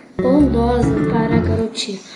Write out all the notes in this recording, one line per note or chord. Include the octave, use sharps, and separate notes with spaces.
F#3
C#2
B1 C#3 E3
D#3 F#3 A3 D4
F2 D3 E3 F3
F#2